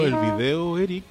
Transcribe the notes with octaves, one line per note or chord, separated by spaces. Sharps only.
D#4